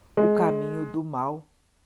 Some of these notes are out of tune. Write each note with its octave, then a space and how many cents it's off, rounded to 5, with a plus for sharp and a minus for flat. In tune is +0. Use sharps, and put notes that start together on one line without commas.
G#3 +20